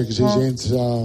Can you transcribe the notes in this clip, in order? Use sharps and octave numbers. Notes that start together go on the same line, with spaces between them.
G#3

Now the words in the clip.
exigencia,